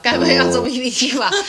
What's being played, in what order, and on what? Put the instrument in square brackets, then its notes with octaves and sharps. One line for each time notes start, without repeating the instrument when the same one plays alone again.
[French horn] F2